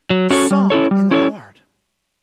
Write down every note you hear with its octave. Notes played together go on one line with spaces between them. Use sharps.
F#3
C#4 F#4 A4 C#5
G3
C#4 E4 A4 C#5
G3
C#4 E4 A4 C#5